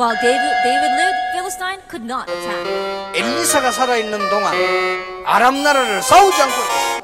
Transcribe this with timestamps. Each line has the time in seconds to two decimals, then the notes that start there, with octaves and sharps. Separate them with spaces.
0.10 F5 F#5 G#6
2.27 F3
2.65 G3
3.20 A#2
3.50 D#5
4.20 D5
4.52 F#3
5.55 G5
6.01 C5
6.31 D5 G#5 C6
6.48 B4 D5
6.69 C#4 F4 A#4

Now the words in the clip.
While David, David lived, Philistine could not attack. 엘리사가 살아있는 동안 아람 나라를 싸우지 않고 이겼습니다.